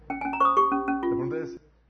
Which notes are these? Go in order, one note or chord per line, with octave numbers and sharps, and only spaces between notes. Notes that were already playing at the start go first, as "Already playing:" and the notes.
C#4 G5
C#4 G#5
A#5
C5 C#6 D#6
G4 C#6
C#4
C#4
F4